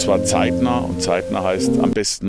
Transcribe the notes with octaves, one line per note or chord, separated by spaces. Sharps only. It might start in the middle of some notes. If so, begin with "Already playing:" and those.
Already playing: F2 C5
G#2
F2
A#4
C5
C5
C5
C3 A#4
A#2
G#4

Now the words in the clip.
zwar zeitnah. Und zeitnah heißt am besten